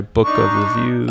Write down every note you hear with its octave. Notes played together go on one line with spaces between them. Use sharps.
D4 D#4 C#6